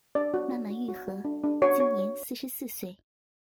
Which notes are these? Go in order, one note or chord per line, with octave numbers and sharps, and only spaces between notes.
D4 D5
F#4
F#4
F#4
F#4
F#4
D4
D4
F#4 C#5
C#5
C#5